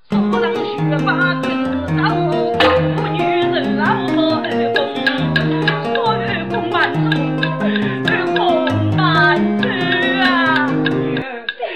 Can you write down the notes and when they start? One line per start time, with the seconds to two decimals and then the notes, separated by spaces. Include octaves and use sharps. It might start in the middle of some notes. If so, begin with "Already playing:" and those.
0.12 G#3
0.33 A#4
0.56 G#4
0.78 D#3
0.99 C4
1.21 C5
1.43 C4
1.65 F2
1.88 D#3
2.10 F4
2.32 A#3
2.54 F2
2.76 D#3
2.98 G#4
3.19 F4
3.42 C3
3.64 G#3
3.85 C3
4.08 D#4
4.30 A#2
4.51 A#3
4.75 G#4
4.96 C4
5.18 D#2
5.41 D#3
5.62 G#4
5.85 A#3
6.06 C2
6.28 A#2
6.50 F4
6.72 G#4
6.94 D#3
7.16 C4
7.38 C5
7.60 G#3
7.82 C3
8.05 F3
8.27 F4
8.49 C4
8.70 G#2
8.92 D#3
9.15 F4
9.36 G#3
9.59 C3
9.81 F3
10.02 C4
10.25 C4
10.46 C3
10.68 D#3
10.91 C3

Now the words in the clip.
说上学把鬼子走，妇女人老好二公，说二公满足，二公满足啊！女儿，